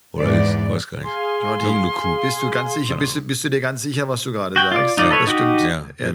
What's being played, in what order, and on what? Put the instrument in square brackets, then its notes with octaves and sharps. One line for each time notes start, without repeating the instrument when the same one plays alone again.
[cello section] E2 G#2 B3 D5
[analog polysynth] G#4 F5 G#5 [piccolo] C6
[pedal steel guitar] F#4 G5
F4 D5
D#4 F4 D5
A4 B4 C#5
D#4 F#4 G4